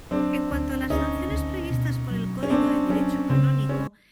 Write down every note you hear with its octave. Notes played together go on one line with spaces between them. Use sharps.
F#3 C4 D4
D2
D2 C#4 D#4
D2
B2
F#3
C#4
B3 C4 D4
F#3 C#4
C#3 C4
C#4